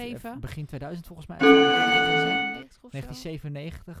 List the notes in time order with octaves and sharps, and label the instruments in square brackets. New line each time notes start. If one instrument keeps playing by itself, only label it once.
[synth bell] C#4 A4 [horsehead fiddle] F#5